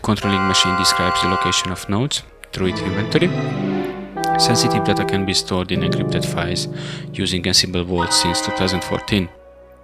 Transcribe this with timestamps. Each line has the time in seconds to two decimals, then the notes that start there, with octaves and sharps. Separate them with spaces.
0.22 G4 C5 F5 F#6
2.56 G#2 E3 A3 B5 D6 A6
3.06 B2 D3 C4 E5 D#6 B6
3.46 G3 D4 F4 F#4
4.16 E3 G4
5.74 B2 D3 F3 G3 G#3 D5
7.98 D#4 C5 G5 A#5 B5 D#6 F#6